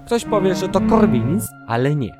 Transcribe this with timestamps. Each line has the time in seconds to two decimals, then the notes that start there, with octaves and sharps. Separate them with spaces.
0.23 D#3 G3 D#4
0.73 A1 A2 F#3 A3